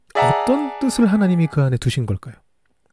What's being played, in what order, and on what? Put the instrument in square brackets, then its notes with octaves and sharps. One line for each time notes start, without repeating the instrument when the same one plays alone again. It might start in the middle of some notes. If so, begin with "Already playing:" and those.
[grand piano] G#4 D5 E5 F#5 A5 A#5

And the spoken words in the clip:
어떤 뜻을 하나님이 그 안에 두신 걸까요?